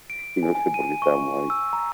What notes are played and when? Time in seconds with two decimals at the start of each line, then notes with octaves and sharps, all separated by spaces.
0.10 D7
0.43 G#5
0.55 G#5
0.74 D#7
1.02 C#6
1.50 E6
1.73 A#5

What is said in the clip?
y no sé por qué estábamos ahí.